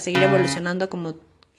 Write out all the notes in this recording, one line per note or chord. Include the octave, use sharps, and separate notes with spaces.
C#3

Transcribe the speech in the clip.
seguir evolucionando, como